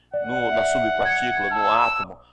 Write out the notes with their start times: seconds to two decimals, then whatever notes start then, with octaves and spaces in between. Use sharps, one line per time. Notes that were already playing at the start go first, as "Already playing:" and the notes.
0.14 D5 F#5
0.50 E5
1.05 G#6 C#7
1.51 A5 E6